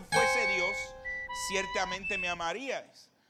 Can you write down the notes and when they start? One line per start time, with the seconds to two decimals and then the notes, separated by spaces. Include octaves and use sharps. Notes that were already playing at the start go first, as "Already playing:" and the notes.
0.12 C5 G5 G#5 C#7
1.05 B6
1.29 B5
2.03 E7